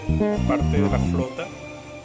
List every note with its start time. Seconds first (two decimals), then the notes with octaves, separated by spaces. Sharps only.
0.09 D#2
0.20 G#3
0.38 B1
0.49 D4
0.61 D#2
0.76 G2
0.91 C2
1.06 F2